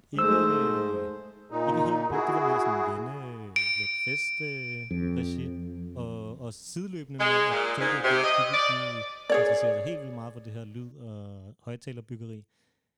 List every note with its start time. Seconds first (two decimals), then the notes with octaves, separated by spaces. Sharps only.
0.19 G#2 G#3 A3 C5 E6
1.51 A#2 D#4
2.11 E4 F#4 G#4
3.56 D7
4.91 F2
7.19 G#3
7.51 A#2
7.81 G#2
8.04 C3
8.24 D#5
8.53 D5
9.29 G#4 C#5 D5